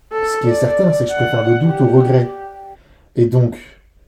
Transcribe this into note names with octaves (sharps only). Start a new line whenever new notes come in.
A4
D5
F#5
G4